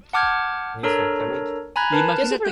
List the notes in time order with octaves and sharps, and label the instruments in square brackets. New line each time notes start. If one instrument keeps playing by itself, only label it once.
[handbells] F#5 A5 D6 F6 G6 G#6
D4 A4 A#4 C#5 A#5
G#5 A#5 B5 F#6 G#6
A#4 B4 A5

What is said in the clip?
Exactamente. Imagínate Yo siempre